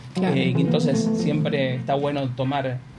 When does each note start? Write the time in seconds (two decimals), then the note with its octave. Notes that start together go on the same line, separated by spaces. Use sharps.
0.17 F#3
0.30 F3
0.42 F3
0.55 E3
0.68 A#3
0.81 B3
0.94 A3
1.06 A3
1.19 F3